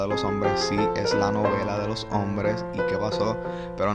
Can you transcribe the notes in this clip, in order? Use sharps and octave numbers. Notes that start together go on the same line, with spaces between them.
F2 G#4
G#4
F3 G4
G#4
F3 A4
A#4
F2 B4
A2 C5
A2
A2
F3
F3 B4
F3
F3